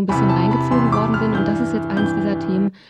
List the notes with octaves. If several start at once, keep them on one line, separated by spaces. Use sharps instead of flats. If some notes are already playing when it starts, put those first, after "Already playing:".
E2 C3 E3 B5
A5
B5
E2 C3 E3 C6
D6
F6
G2 E3 G6
G2 E3 G6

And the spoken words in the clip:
ein bisschen reingezogen worden bin und das ist jetzt eins dieser Themen.